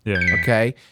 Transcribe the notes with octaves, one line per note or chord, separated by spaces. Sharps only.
G6
C#7
B6